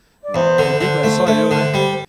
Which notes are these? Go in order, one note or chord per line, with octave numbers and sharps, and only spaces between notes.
D5
E2 C5
D3
C5
D3
A3
A3
D3
G3